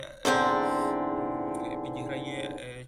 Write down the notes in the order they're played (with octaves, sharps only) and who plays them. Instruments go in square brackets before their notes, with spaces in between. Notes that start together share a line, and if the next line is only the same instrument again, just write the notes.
[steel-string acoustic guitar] E2 G#2 D3 C4